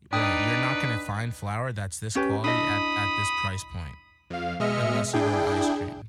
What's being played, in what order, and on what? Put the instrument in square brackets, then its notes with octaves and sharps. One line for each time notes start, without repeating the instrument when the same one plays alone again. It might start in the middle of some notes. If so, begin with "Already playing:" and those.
[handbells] D4 G5 D#6 [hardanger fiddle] D#4 D5 [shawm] B4
[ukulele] C#4 G4 B4
[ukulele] D4 E4 D#5 [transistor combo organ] B5 D#6
[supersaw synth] F2 F5
B2 G#3 D#5 E5 F6 C#7
D4 E4 G#4 G5